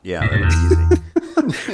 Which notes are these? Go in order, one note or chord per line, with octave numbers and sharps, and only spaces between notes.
G#2
G2
E2